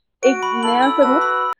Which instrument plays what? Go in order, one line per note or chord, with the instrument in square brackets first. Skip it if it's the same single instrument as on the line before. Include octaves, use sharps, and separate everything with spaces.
[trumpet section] F#4 [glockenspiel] D7
[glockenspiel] B5
[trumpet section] E4 A4 [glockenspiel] F#7
[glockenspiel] E6
[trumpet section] F#4 B4 [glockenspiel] E6
[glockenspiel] B5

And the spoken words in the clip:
एक नया स्वरूप।